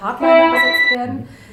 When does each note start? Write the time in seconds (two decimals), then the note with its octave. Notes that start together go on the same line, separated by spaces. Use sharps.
0.23 E4
0.57 B6